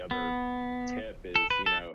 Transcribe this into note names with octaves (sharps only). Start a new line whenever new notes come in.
B3
A4
B4
A4